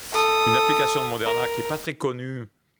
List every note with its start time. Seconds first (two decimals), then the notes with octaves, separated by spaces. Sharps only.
0.12 A4 D#6
1.25 A#4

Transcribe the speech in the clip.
une application de Moderna qui n'est pas très connue